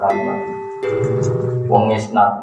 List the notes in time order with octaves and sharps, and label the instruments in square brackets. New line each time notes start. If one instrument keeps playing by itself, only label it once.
[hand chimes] G4 A5 B6
[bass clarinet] A2 [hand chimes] G4 G#4 B4
[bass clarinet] B2
[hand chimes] C#5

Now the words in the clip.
kalimat ini. Wong isnad